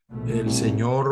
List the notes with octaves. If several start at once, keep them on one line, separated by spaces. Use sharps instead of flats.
A#1 B2 A3
C2